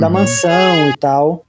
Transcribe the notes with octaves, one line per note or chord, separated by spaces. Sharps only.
C#5
G#4